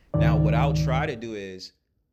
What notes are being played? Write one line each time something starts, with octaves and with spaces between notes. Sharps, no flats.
C#2 G#2 D#3 D5